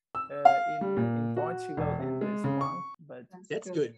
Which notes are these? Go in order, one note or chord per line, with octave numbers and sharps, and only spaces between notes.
E6
F5
G3
A#2
F#4
E1
C3
G#3
C#3
C#6